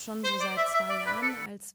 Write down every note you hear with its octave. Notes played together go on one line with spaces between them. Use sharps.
C5
D5
E5
E5
D5
B4
A4